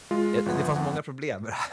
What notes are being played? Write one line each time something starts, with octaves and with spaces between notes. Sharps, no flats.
G#3 F4
G1 F3 B3 F#5
F2 F#5